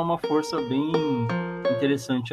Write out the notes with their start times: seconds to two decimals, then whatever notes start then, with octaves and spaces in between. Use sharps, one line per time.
0.24 A#4
0.58 A#4
0.94 A#4
1.29 F3
1.65 C#5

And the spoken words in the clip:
uma força bem interessante